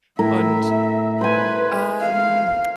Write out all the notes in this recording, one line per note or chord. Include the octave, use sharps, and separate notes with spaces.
A2 A#4 E5
B4 C5 G#5
F5